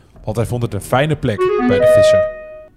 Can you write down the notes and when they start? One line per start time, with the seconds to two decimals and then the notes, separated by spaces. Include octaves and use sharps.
1.39 F#4
1.49 G#4
1.59 B3
1.70 B4
1.80 D#5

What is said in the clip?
want hij vond het een fijne plek bij de visser.